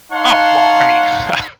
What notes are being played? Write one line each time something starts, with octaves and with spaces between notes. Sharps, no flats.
D#4 C#5 F5 F#5 A5 C6